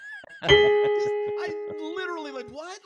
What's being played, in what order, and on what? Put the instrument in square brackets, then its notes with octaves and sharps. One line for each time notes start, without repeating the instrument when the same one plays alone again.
[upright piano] G#4 B6 F#7 G7